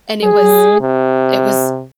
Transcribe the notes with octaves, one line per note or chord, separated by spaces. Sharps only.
G#4
C3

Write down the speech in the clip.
And it mm-hmm. was, it was